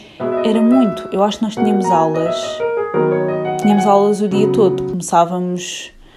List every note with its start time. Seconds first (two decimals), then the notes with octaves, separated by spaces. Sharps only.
0.20 B2 G#3 B3 E5
0.32 E5
0.37 D#5
0.54 D#5
0.71 E5
1.57 B2 A#3 F#5
1.84 A#5
1.91 G#5
2.14 D#5
2.26 E5
2.43 D#5
2.60 A#4
2.77 G#4
2.94 D#3 F#3 B3 A#4
3.11 C#5
3.28 D#5
3.45 F#5
3.62 F#5
3.70 G#5
3.77 F#5
4.31 C#3 F#3 B3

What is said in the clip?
era muito. Eu acho que nós tínhamos aulas, tínhamos aulas o dia todo. Começávamos,